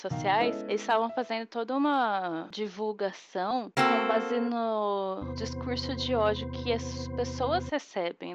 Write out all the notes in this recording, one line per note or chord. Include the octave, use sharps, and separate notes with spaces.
B1 D#3 F5
G#3 B3 C#4 E4 A4 D#5
E5
A#3 C4 F#4 A4
E2 C3 B3 C5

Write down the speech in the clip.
sociais, eles estavam fazendo toda uma divulgação com base no discurso de ódio que as pessoas recebem,